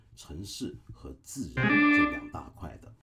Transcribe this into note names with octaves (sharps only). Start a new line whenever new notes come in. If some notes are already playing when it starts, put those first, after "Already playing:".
C3
G#3
D4